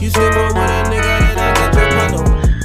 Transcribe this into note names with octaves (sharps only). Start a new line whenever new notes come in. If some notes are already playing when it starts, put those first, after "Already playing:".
A3 E4 C5 D#5
A3
F#3 C#4 E4 C5
E4 A4 D#5 F#5
F#3 C#4 F#4 C#5 E5
D#3
E3
E3
C#3 E4 A4 C#5 F#5
D#3
G#3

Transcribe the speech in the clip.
You still fuck with a nigga that ain't got your partner.